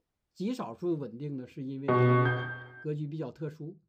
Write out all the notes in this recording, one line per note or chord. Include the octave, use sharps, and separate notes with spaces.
B2
G6